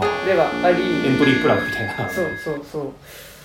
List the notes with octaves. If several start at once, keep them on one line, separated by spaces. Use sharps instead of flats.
D4 G#4 C#5
A#1
G#6 C7